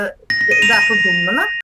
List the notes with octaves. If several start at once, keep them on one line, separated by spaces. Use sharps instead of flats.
A#6
A#6
D#7
F7
A#6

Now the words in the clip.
Det er fordummende,